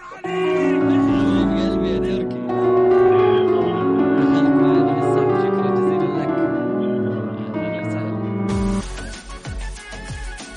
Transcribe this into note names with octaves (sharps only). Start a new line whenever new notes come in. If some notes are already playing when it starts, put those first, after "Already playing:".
F3 F#4
D#4
F3 C#4
D4
A2 C#4
G3 D4
A3 E4
F#3
B2
B2
A#2 F#4
F4
A#2 F#4
G4
A2 F#4
G#4
A2
F4
F3 F#4
C#4
A3
D4
D3 C#4
D4
D3 F#4
F4
A#2 F4
F#4
A#2 G#4
G#4
G3 G4
A#2 F#4
D3 F4
F4
F#3 E4
D4
B2
G#3
A2
A2
F3 D#4
A2
G3
G3